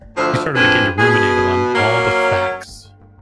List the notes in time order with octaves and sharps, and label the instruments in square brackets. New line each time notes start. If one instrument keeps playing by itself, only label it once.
[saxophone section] D2 D3 [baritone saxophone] F3
[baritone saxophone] F2 [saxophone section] D4 G#4 B4
[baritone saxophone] B2 [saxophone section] G#4
[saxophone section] F#3 C#4 [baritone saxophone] A#3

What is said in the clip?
you sort of begin to ruminate on all the facts